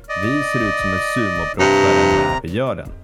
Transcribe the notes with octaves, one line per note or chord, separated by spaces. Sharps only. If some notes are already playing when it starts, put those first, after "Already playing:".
D5 D#5
G2 C3 A#5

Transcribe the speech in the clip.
Vi ser ut som en sumobrottare när vi gör den.